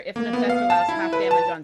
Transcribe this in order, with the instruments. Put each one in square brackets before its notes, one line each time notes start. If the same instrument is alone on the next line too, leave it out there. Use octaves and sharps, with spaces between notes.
[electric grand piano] A#3
B3
F5
A5
E4
B4
A5